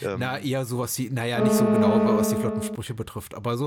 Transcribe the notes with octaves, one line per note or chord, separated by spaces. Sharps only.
G#3 A3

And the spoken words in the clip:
Ähm, Na, eher sowas wie, naja, nicht so genau, was die Flottensprüche betrifft, aber so